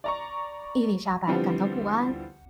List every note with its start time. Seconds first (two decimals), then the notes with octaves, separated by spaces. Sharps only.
0.04 D5 A#5 C#6
1.27 D3 E3 F3 G3 B3 C4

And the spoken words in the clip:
伊丽莎白感到不安，